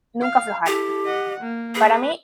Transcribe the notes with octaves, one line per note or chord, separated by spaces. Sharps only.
F5
E4 G4 A4
D#5 F#5
A#3
G#4 B4